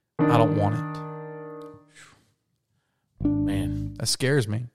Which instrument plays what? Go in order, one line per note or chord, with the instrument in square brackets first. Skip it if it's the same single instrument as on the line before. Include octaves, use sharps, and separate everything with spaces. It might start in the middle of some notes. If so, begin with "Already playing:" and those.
[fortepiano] D#3 D4
[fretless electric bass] G#1 D4